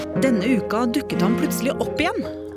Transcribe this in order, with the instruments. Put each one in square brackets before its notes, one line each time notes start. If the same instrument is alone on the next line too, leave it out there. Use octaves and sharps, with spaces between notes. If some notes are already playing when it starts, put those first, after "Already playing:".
Already playing: [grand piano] G#3 D#4
F#3
G#3
[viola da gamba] F3 G#3 [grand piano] A#3
[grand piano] A#3
G#3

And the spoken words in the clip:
Denne uka dukket han plutselig opp igjen.